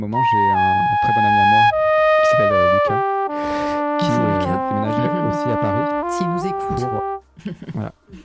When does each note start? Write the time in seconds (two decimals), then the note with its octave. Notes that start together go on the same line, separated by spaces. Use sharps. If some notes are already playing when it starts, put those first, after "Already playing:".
0.15 A#5
0.55 G#5
1.72 D#5
2.51 D5
2.89 G4
3.29 D4
4.45 C4
4.85 D4
6.03 F4
6.42 G4
6.81 G4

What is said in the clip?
moment, j'ai un, un très bon ami à moi qui s'appelle euh, Lucas, qui Bonjour, euh, Lucas. déménageait aussi à Paris S'il nous écoute. pour voilà